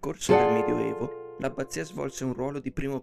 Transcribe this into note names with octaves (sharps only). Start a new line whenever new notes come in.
F4 G#4 A4 B4 D5 F#5